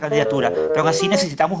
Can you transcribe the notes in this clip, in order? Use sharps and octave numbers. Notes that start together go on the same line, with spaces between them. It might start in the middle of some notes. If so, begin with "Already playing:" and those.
A3
A2
F2
D#2
D#3
G2
G4
C#4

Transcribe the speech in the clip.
candidatura. Pero aún así necesitamos